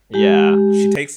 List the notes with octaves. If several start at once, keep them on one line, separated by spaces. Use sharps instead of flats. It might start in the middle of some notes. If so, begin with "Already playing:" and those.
G#3 G4